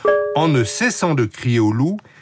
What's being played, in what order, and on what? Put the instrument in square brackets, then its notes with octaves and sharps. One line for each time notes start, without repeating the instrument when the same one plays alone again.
[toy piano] G#4 D5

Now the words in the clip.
En ne cessant de crier au loup,